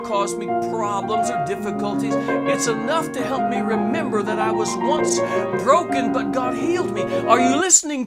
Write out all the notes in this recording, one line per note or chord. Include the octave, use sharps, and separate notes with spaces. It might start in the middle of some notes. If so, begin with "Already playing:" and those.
Already playing: A#3 C6
F3
A#3
A#2 F5
F3
A#2
D#2 G5
F5
D#2 D#5
D#2 F5
G#3
C#3
C#3
A#3 C#5
C#4 C5
D#3 C#5
D#3
A#3
D#3
C2 D#5
G#3 F5
G#3 G5
A#2 G#5
C2
G#3
F3 A#5
A#2 G5
A#5
A#2
C6
F3 A#5
A#2 C5
A#2 C#5
C#5
G3 D#5
G3 C5
G3 D#5
C#2 F5
C#2
C#2
A#2 D#5
A#2
G3
A#3 C#5
C#5
A#2
D#5
G3
F5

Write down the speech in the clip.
cause me problems or difficulties. It's enough to help me remember that I was once broken, but God healed me. Are you listening